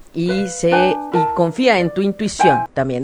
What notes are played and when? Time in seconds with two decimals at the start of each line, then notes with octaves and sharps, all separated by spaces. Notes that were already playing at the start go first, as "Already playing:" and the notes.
0.28 B4 F5
0.71 D4 B4 G5 G#5
1.12 E4 A#4 A5
1.80 D5
2.39 E4 C5 G5 G#5